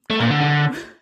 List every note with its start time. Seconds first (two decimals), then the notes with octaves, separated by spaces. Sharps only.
0.10 A3
0.20 A#2
0.31 D3
0.41 D3